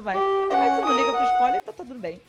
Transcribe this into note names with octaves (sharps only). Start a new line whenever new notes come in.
G4
C#4 F#5
A#4 D#6
F#5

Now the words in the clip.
mais. Mas se não liga pro spoiler, tá tudo bem.